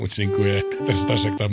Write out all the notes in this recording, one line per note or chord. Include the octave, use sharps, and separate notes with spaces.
G4
D4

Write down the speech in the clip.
účinkuje, Peter Stašak tam